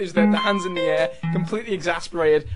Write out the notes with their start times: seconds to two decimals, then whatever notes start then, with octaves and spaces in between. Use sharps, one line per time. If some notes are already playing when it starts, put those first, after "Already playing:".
0.17 G#3
0.37 C6
0.76 C5
1.23 E3